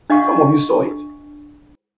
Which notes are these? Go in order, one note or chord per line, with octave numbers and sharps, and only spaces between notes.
D4 D#5 F5 F#5 C#6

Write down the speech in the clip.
Some of you saw it.